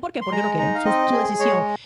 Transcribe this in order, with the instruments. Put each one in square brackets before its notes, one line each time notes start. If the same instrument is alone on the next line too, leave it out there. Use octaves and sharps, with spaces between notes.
[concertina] C6
G#3 A#5
D#4 A#5
F5
C4 D#5
G#4
G#3 C#5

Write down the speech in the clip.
¿Por qué? Porque no quieren. Su, su decisión.